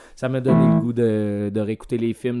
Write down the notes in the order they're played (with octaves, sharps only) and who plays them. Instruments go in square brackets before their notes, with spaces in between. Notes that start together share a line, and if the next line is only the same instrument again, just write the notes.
[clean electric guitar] E3 A3 E4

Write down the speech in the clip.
Ça m'a donné le goût de, de réécouter les films.